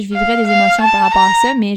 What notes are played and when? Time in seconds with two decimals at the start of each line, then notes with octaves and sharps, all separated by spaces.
0.13 F5
0.47 F5
0.81 A5
1.14 A#5